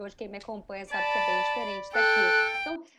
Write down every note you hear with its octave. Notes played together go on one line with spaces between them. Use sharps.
D5 A5 B5
A4 G5 F#6